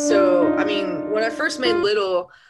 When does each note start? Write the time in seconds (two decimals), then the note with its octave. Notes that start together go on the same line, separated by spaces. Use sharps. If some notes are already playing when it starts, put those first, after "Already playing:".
Already playing: D4
0.10 F4
0.42 D#4
1.65 F4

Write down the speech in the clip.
So I mean, when I first made Little,